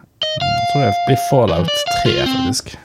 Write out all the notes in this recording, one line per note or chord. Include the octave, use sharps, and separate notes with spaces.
D#5
F5
E3
D5
F5
F4
C4